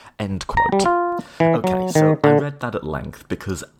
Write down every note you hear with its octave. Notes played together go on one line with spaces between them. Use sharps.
A#5
G3
F4
E3
F#3
D#3
D3